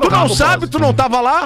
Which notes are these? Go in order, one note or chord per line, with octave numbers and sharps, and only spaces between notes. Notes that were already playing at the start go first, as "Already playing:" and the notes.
C3
B2
A2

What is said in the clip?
Tu no não rabo, sabe, Paulo. tu não tava lá?